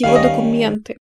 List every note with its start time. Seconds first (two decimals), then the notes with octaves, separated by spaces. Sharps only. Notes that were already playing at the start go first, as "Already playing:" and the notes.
0.03 D#3 G3 C#4 F5
0.16 D#5
0.24 F5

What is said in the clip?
его документы.